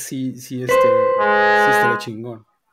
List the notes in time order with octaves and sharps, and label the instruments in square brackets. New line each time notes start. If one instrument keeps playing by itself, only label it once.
[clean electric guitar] B4 C5
[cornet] G#3